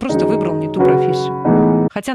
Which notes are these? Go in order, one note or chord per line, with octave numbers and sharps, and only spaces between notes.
F#2 D#3 G#3 D#4
C#3 F#3 C#4 F#4 B4
A2 E3 G#3 B3 D#4